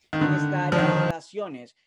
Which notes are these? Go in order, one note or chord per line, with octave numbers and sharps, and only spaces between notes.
D#3
D3
F3
D#3